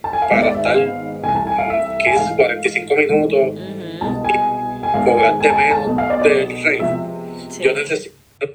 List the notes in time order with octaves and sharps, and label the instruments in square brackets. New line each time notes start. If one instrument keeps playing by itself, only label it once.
[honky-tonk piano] A5
G#5
F5
G#1 G#2 G#3 B3 E5
D5
E5
F5
C2 C3 E3 A3 G#5
A5
G#5
F5
E5
G#5
G#2 E3 A3 F5
G#1 G#2 E3 A3
C2 B2 G#3 B3 A5
G#5
G#5
G#1 G#2 G#3 B3 F5
G#5
G#5
G#5
A5
G#5
A5
B1 B2 A3
F5
D5
D5
C3 F3 G#3 B3 E5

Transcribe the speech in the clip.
para estar 15, 45 minutos y, cobrarte menos del rate. Yo necesito un